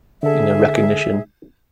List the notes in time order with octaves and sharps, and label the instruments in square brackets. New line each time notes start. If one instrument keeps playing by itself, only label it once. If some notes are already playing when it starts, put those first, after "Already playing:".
[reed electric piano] D3 A4 [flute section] G#4 E5